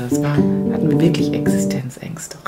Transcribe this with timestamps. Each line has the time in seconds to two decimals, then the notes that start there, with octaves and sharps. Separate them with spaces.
0.11 D3
0.38 G3
0.66 A#3
0.93 D3
1.20 D3
1.46 G3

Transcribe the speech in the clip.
Das war, hatten wir wirklich Existenzängste.